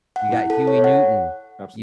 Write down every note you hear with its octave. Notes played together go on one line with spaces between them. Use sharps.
F#5
E4
A4
C#5
F#5